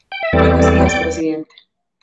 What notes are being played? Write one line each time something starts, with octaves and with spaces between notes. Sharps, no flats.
G5
E5
E2 E3 G3 C4 A4 D5
A4 D5
D5 G5